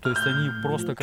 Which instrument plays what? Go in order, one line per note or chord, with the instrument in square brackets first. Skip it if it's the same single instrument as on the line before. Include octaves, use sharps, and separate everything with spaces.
[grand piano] F6
[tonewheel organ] A2 [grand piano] G6
[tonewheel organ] A2
A2
F3